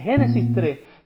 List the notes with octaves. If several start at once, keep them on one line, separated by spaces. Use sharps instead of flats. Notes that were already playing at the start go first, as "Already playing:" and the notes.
A#2 A#3 B3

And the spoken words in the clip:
Génesis 3